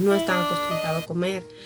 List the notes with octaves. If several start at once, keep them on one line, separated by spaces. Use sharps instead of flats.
E4
D4
D#5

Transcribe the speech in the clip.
no están acostumbrados a comer.